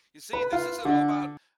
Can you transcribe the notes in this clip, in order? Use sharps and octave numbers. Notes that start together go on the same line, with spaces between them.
B4
F4
D3